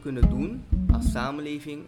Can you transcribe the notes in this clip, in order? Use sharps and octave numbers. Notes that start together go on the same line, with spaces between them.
G#3
F#3
A#3
A3